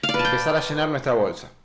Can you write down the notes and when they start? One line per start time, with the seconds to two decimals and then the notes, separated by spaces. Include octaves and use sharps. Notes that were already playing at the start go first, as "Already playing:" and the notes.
0.03 F5
0.09 D5
0.14 B4
0.19 A5
0.25 G5